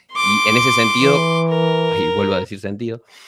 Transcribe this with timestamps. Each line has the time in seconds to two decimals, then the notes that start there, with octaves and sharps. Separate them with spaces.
0.14 C6 D6
0.99 E3
1.49 A#4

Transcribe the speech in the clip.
Y en ese sentido, ahí vuelvo a decir sentido,